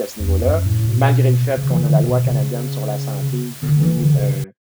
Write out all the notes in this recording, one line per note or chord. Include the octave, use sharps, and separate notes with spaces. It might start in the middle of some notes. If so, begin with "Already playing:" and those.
E2
F#2
A2
A2
B2
C#3
E3
D3
B2
C#3
D3
E3
D3
C#3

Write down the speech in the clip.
à ce niveau-là, malgré le fait qu'on a la loi canadienne sur la santé qui, mm-hmm. euh,